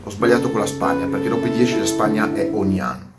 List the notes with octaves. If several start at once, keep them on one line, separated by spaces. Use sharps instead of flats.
C#3 A4
C#3
C#3 B4
C#3 A4
E4
E4
D3
E4
D4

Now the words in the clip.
Ho sbagliato con la Spagna, perché dopo i 10 la Spagna è ogni anno.